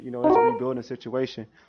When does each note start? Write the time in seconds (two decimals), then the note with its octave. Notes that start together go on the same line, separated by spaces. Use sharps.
0.24 D#4
0.30 F#4
0.35 A#4